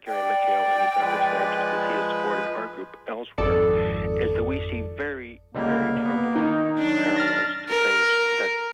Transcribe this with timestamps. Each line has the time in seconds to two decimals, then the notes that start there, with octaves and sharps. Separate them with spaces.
0.07 D5 G5
1.01 F3 G#3 B4
3.38 G#1 F2 A4 D5 D#6 C#7
5.55 C#2 D3 G3 A#3
6.05 B3
6.35 D#3 D#4 G5
6.79 F#3 D4
7.16 F6 A6 A#6
7.69 A#4